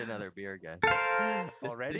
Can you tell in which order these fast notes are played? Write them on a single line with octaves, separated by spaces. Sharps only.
A4 F5 C5 A#4